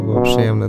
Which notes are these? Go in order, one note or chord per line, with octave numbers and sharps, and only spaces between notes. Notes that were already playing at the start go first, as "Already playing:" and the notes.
Already playing: C#3 F#3
B2